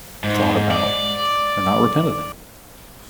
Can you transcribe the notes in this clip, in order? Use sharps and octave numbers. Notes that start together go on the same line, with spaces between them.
G#2
D5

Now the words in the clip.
thought about or not repented in.